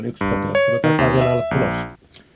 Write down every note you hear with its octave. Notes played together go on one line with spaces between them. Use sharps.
G2
C#5
D#3
D#2
E5
A#1